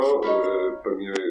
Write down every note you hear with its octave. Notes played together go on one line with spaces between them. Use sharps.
D#4 C#5 F5 B5